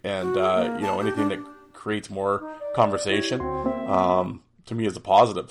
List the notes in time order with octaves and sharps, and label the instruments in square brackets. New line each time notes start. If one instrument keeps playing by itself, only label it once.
[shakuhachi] F#4
G#4
A#3
A5
G4
D4
[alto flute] D#4
D5
[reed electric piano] E4 G4 [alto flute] C#5
[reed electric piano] D2 F#4 C6 [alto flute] C4
[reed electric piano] A#3 C4 [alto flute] E5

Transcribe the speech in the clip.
And, uh, you know, anything that creates more conversation, um, to me is a positive.